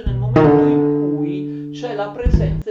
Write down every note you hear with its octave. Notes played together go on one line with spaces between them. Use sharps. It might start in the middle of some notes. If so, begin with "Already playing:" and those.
B2
D#3
D3
D3
D#3